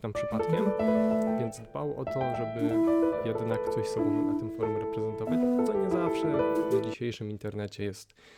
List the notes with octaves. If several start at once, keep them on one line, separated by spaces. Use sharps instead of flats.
D5
A3
A4
E3
A3 B4
G3
D5
A3 E5
B4
D5
E5
G5
E5
G5
E5
D4
E4 E5
D5
B4
D5
B4
A4
B4
A4
D4 E4
A4
B3 E5
B4
A4
G4
E4
A4
E4
D5
B4
E4
G4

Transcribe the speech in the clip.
tam przypadkiem, więc dbał o to, żeby jednak coś sobą na tym forum reprezentować, co nie zawsze w dzisiejszym internecie jest